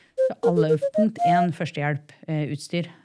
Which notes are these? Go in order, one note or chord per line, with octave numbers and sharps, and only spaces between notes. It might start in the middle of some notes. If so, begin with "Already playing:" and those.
C5
A#4
A4
A#4
C#5
D#5
F5